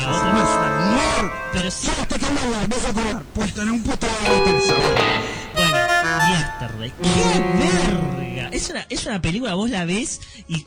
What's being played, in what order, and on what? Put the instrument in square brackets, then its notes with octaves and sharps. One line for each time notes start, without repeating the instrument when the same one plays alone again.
[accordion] C#3 A3 D#4 E4 A4 C5
G#2 A3 E5 A#5 C#6 D6
C5
[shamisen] B3 F#4 B4 [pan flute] G4 [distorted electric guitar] G#5
[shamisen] A#3 E4
G3 A#3 C5
[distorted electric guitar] B1 A2 [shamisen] D3 D#5
[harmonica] D#5
F4
F4
E3
A5
[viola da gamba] F3 F#3